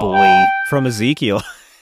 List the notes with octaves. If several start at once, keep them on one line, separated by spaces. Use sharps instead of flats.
G5